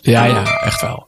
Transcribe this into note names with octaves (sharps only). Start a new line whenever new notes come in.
A2 C#3 G#3 G4 A#4 D#6
D#5 E5 D6 C7 D7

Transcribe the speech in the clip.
Ja, ja, echt wel.